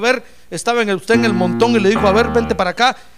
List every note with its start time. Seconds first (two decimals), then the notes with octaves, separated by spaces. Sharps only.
1.14 A#2
1.96 D#2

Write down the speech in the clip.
ver, estaba en usted en el montón y le dijo, a ver, vente para acá,